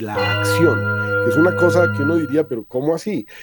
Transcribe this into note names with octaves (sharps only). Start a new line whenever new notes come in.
G#2 B4 F6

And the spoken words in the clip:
la acción, que es una cosa que uno diría, pero ¿cómo así?